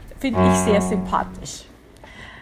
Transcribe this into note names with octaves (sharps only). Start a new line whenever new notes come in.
F#2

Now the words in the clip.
finde ich sehr sympathisch.